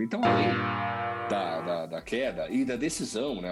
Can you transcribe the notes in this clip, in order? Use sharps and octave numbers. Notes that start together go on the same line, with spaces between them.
G2 A#2 F5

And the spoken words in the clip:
Então, além da, da, da, queda e da decisão, né?